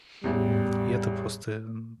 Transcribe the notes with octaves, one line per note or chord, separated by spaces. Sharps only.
A1 E2 G3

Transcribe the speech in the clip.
Угу. И это просто